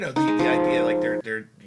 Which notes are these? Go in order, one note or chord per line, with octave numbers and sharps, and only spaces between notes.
D#4
G#3
F3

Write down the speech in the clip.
know, the the idea, like there there